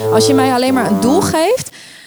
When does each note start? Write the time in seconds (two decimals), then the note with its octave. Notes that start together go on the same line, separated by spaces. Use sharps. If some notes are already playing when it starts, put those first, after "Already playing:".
Already playing: A2
0.68 G2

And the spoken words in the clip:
Als je mij alleen maar een doel geeft,